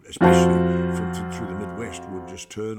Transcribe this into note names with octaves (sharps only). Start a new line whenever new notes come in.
F2 F4 F#4 C5 A5